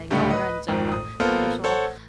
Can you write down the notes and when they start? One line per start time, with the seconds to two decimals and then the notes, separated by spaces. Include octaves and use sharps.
0.10 C#2 A2 D3 G3 A3
0.31 B4 D#5
0.68 G#1 F2 G#2 D#3
0.92 D#6
1.20 A#3 B3 F4 A4 A#4 C5
1.64 A4 C5 C#5 F#5